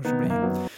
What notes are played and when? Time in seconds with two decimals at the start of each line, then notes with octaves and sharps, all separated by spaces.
0.05 D#3 B3 D#4
0.24 F#2
0.30 A#3
0.43 F#3 B3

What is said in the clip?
kanskje å bli